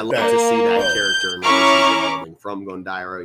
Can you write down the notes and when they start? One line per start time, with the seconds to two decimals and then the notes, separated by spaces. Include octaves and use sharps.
0.16 A#3
0.82 G6
1.43 C#4 E4 A#5 C#6 D6 F6